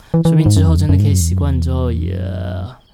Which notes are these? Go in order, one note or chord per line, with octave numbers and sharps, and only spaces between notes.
E3
E3
D#3
G#2
F#2
E2
F#2
F#2
G#2
F#2
E2
F#2
E2
F#2